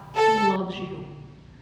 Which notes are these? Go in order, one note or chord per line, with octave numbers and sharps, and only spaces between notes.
A4